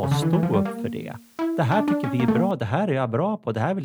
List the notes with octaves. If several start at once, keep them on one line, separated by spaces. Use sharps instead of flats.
C#3
D3
E3
E3
F3
G3
A#3
E4
D4
D4
C#4
A#3
A3
A#3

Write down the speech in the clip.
och stå upp för det. Det här tycker vi är bra, det här är jag bra på, det här vill